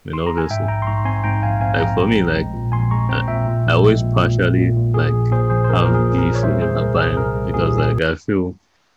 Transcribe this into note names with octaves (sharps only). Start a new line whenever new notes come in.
C6
A#5
G#5
G#2 E5 G5
A#1 G5 A#5
C6
G#2 A#5 C#6
C4 G#5 C6
G#2 G5 A#5
A#1 F5 G#5
C4 F5 G#5
A#1 G5 A#5
C4
A#1
G#3
A#2
A#1 G#5 C6
G#3 A#5 C#6
C4 G5 A#5
A#2 E5 G5
A#2
A#1
G#3
A#2
A#2
A#2
A#2
A#2
A#3 G#4
A#1
A#2 G#4 C5
A#1 G#4 C5
C5
A#1 A#4
A#2 A#4
G#4
A#2
A#4
A#2
C#5
G3 C5 E5
A#2 G#4 C5
C2 A#4
C2 G#4
C2 A#4
G3
A#2 G#4
A#2
G#4